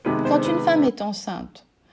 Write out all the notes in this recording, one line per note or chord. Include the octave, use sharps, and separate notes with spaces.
C3 D#3 G#3 B3 B4
C5
B4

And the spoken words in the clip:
quand une femme est enceinte,